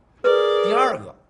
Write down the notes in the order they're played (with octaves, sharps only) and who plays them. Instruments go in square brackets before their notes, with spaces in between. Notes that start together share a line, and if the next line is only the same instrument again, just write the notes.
[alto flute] G#4 [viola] A#4 D5 [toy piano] B4